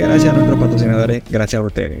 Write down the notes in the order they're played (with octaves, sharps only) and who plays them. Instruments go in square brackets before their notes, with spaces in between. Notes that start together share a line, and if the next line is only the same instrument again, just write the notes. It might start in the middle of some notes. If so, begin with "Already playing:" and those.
Already playing: [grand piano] B2 A3 E4 [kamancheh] D#4
[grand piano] F#3
B2
E4
A3